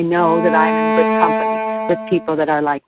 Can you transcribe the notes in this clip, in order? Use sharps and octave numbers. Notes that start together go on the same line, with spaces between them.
A3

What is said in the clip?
know that I'm in good company with people that are like